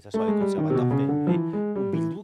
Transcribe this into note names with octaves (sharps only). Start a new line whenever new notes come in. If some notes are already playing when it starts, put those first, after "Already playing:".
A3
G#3
G3
D#3
C3
B2
C#3
D3
F3
E3
G#3
G3
E3